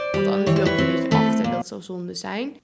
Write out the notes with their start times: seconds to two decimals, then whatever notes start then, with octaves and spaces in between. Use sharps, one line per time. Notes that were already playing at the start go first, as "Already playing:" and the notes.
Already playing: C5 D5
0.14 G3
0.46 E3 C#5
0.56 C5
0.65 B4 C#5
0.78 C4
1.11 A3 A4 B4
1.44 A#2